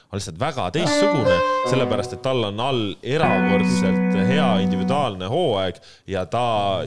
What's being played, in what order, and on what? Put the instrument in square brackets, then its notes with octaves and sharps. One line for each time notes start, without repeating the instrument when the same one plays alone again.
[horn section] D4
C5
B2
[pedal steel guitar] F#3 B3 B4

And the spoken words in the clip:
on lihtsalt väga teistsugune, sellepärast et tal on all erakordselt hea individuaalne hooaeg ja ta